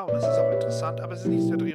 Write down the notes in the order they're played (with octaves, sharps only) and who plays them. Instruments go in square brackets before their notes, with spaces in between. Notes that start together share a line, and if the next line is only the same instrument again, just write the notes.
[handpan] A#2 A#3 B4 D5
C#5 E5
C#5
B4 D5
G4 B4
A#2 A#3
B2 F#3 A#3 E4 G4